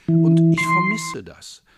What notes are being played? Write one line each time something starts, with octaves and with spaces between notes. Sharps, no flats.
E3
C6